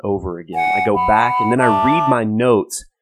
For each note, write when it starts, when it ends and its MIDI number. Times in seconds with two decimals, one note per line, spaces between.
0.54 0.84 78
0.54 0.84 80
0.94 1.52 78
0.94 1.52 83
1.58 2.13 76
1.58 2.13 81
1.58 2.13 86